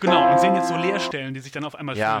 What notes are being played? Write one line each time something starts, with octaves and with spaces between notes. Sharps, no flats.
F3 C4 E4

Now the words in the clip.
Genau, und sehen jetzt so Leerstellen, die sich dann auf einmal Ja.